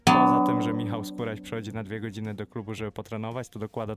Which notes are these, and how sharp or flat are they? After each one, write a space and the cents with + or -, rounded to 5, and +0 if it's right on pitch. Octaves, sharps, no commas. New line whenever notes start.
F#3 +25 B3 +35 D4 +0